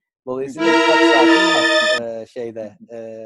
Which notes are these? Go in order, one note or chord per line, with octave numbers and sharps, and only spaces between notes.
E4 A#4 A#5
D#5 A6